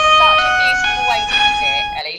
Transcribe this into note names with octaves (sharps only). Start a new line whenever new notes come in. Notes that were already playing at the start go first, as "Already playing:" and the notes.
Already playing: D#5
F#5
G#5
G#5